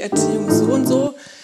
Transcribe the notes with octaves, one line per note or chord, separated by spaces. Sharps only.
G2 D#3 A3 G4
A1 A2 F3 A3 D#4
D#4
C3 F3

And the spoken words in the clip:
Erziehung ist so und so.